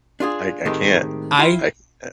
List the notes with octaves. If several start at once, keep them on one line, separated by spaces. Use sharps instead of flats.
D4 F4 G4 G#4
A2 D#3 G#3 C4 G4 A4
E4 F4 E5 G5 C6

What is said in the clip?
I I can't. I I-